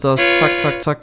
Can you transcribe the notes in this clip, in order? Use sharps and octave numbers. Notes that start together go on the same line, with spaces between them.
F4 B4 C#5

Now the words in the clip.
das zack, zack, zack